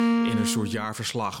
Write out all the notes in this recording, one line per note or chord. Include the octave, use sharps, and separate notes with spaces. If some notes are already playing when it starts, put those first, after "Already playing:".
Already playing: A#3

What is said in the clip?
in een soort jaarverslag.